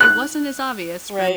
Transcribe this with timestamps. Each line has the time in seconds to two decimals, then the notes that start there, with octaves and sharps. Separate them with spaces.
0.01 F#6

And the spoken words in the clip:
It wasn't as obvious for Right.